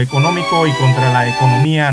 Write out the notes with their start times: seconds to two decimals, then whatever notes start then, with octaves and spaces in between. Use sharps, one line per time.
0.11 C#4 E4 G4 D6
0.39 C#6
0.68 B3 E4 G4 B5
0.96 A5
1.24 D4 G4 A5